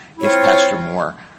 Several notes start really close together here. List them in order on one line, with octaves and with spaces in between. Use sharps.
E4 C#5 F4 C4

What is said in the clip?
if Pastor Moore